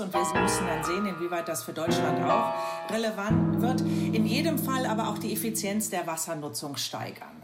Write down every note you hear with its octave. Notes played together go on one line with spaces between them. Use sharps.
D#5 G5 B5 C#6
B1 G#4 A#4 B5 G#6 E7
D6 D#6 F6
B2 E3 F3 C4 F4
D5 E5 G#5 A#5 C#6 D6
G#2 E3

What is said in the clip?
Und wir müssen dann sehen, inwieweit das für Deutschland auch relevant wird. In jedem Fall aber auch die Effizienz der Wassernutzung steigern.